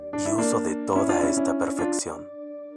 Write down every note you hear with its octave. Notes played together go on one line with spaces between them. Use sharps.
D4
E4
A#3 D4
C#4 E4
D4 F4
C#4 E4
C#4 E4
D4 F4